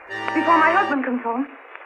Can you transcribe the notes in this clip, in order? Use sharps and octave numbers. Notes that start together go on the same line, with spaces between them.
A2 G4 D5 A#5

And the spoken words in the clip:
Before my husband comes home.